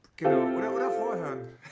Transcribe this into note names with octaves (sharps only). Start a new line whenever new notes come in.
C4 E4 F4 G4 A4